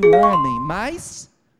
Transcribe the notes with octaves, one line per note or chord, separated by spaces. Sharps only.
G#4
F5
C#6
C6